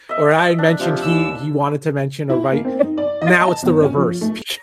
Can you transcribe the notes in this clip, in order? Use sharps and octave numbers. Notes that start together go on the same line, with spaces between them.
D#5 E5
D4
C3 F3
D#2 E6
E4
A#3
C4
D#4
D5
D#5
A5
G1
C#4
F3
A3